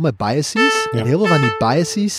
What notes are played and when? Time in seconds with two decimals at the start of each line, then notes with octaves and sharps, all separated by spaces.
0.56 A4
1.24 A4